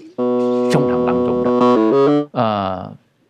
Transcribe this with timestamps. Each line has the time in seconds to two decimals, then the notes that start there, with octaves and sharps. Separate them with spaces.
0.19 B2
1.45 B2
1.60 B2
1.76 A2
1.92 C#3
2.08 D3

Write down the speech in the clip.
胸膛当中的。呃，